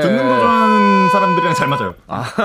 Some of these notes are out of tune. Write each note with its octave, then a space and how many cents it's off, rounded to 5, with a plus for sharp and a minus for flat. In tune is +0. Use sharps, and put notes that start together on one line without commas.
B4 +25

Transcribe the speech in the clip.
듣는 거 좋아하는 사람들이랑 잘 맞아요.